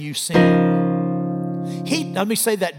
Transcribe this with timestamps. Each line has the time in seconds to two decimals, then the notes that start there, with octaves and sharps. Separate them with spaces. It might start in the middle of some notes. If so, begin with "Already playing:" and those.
0.34 C#3 F3 D#4 A#4 D#5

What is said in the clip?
you sin. He let me say that